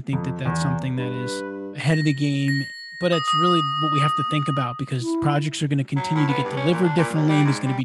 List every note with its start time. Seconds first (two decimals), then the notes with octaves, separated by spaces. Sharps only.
0.13 F2
0.45 E2
0.97 G2 B4
1.92 A#6
2.48 A#6
3.12 D#6
3.28 D#6
5.00 E4
5.96 F#3
6.15 A2
6.29 B3
6.44 G2
6.57 C#4
6.72 A#2
6.84 D4
6.98 A#2
7.15 D#2
7.29 G3
7.45 G#2
7.65 G3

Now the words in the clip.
think that that's something that is ahead of the game, but it's really what we have to think about because projects are going to continue to get delivered differently. And there's going to be